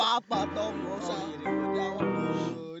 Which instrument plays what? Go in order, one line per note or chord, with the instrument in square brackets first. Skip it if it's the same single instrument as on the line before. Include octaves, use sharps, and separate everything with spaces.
[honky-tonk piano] F2 D#3 D4
[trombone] G3 [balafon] D#4 G5 [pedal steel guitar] G4 C5
[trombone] B2 [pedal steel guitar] E3 D#4 A#4 [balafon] G3 G4 B4